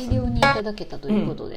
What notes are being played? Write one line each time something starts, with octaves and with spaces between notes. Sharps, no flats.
A2
A#2
C#3
C#4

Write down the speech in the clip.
チョコ大量にいただけたということで。